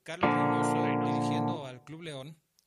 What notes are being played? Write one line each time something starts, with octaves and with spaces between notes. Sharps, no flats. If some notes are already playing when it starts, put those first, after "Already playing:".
A#2 D3 F3 A#3